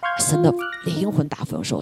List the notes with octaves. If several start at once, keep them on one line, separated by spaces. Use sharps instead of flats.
F5 C6 C#6 F6 G6 G#6
F4
D6 F6 F#6
A#6
D#4